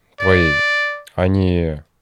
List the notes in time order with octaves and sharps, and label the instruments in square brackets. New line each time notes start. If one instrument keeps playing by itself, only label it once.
[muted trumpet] D5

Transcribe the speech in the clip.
твоей, они